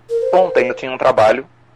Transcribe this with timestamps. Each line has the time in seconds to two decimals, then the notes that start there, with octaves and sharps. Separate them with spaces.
0.10 A#4
0.22 C5